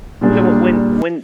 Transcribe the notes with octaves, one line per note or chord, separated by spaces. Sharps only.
A#2 G3 D4 G#4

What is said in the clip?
so when when